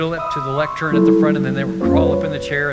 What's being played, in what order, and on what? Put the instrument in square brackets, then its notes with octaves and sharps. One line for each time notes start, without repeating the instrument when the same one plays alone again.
[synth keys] E5 B5 D#6 E6
C6 C#6 E6
F#3 G3 A#3 E4 A4
F2 G3 A#3 C#4 F4 C5
B4 C#5